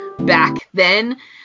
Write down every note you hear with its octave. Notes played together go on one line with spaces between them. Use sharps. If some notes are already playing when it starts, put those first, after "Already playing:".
Already playing: G4
D3 A3 C4 E4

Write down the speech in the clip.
back then.